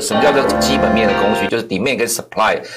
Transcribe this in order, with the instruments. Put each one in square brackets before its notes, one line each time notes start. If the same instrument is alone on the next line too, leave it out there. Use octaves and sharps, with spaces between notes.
[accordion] F3 A#3 C#4 [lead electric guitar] A3 [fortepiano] D#5 G5
[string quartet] D2 [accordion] C4 F4 [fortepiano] D4 B4
[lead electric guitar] G4 A#4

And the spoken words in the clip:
什么叫做基本面的供需？就是 demand 跟 supply，